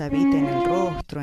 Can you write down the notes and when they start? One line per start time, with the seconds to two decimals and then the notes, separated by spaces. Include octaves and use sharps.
0.11 C#4
0.44 F4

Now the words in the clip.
habita en el rostro,